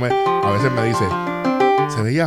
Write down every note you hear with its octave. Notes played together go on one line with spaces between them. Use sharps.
G4
F3
F3
D4
G4
F3
F3
D4
C4
G4
D3